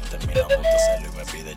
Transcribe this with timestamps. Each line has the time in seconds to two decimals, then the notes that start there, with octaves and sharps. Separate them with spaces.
0.35 C5
0.49 C#5
0.63 E5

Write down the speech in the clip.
Terminamos de hacerlo y me pide